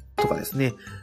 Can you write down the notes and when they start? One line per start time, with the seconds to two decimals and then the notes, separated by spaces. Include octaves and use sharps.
0.18 G#4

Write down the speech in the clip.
とかですね。